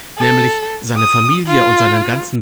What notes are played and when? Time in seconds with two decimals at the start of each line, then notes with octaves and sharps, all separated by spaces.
0.17 A4
0.96 D#6
1.47 F4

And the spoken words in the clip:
nämlich seine Familie und seinen ganzen